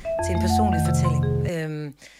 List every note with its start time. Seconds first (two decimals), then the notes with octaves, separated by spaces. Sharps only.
0.05 E5
0.19 F2
0.35 A3
0.50 F#5
0.73 D#3
0.85 C3
1.05 C6
1.23 G#4